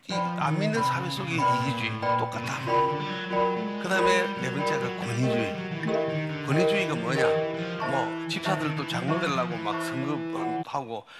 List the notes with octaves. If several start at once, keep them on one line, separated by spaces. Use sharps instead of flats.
F3 B4 D5 G5 B5
D#3
C3 B4 D5 G5 B5
C#3
C#3
B2
C3 B4 D5 G5 B5
A#2
A2
A#2 B4 D5 G5 B5
A#2
C#3
C3
C3
C#3 F4 A#4 D5 G5 B5
D3
G3
F#3
F#3 F4 A#4 D5 G5 B5
A3
G#3
F#3
G3 F4 A#4 D5 G5 B5
G#3
G3
F#3
G3 F4 A#4 D5 G5 B5
F#3
G3
A3 G4 A#4 D#5 G5
G#3
G3
F#3
E3
D#3
E3 G4 A#4 D#5 G5
D#3
D3
E3 G4 A#4 D#5 G5
E3
F3
D#3
E3 G4 A#4 D#5 G5
E3
E3
F3
E3 C5 E5 A5 C#6
E3
D#3 C5 E5 A5 C#6
D#3
E3
F3
F#3 C5 E5 A5 C#6
F3
E3
C5 E5 A5 C#6
F4 G#4 C#5 F#5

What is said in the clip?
이, 안 믿는 사회 속의 이기주의 똑같다. 그 다음에 네 번째가 권위주의. 권위주의가 뭐냐? 뭐 집사들도 장로 되려고 막 성급하고